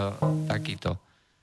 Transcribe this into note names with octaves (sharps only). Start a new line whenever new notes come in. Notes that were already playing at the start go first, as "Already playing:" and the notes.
D#3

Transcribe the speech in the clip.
takýto.